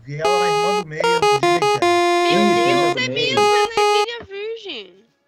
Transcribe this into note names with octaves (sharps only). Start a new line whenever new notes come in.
G#4
A#4
G#4
F4
G#4
F4
G#4
G#4